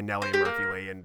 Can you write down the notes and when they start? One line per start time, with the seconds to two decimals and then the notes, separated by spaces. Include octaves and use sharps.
0.22 C5
0.33 G4
0.45 A#3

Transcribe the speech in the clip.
Nelly and Murphy Lee and